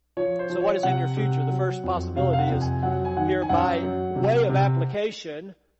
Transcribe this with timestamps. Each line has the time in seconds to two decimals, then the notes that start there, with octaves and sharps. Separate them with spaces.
0.17 F3 C#5
0.39 C5
0.50 F3
0.61 C#5
0.83 C3 F#5
1.17 C3
1.49 F#3
1.84 F2
2.16 C3 F5
2.33 F5
2.39 F#5
2.50 F2
2.61 G#5
2.83 F#3 F#5
3.05 G#5
3.17 D#3 F#5
3.42 G#5
3.49 F#2 F#5
3.83 F#3
4.16 C3
4.49 C3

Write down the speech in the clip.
So what is in your future? The first possibility is here by way of application,